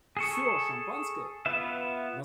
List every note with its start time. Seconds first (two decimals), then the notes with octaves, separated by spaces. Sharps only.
0.17 G#4 A4 C#6
1.46 B3 F4 B4 E5